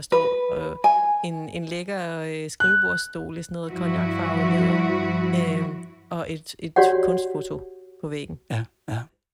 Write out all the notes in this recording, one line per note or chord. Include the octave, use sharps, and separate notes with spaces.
B4
G#5
F#6
G2 F3 E4 F#4
F#4 G4 C#5 D5 F#5